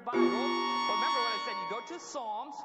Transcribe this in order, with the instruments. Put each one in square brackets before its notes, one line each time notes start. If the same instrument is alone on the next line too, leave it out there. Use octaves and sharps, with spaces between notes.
[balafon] B3 F4 G4 [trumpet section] D4 A#5 C#6